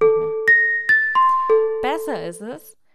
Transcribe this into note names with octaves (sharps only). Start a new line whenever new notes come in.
A4
A#6
A6
C6
A4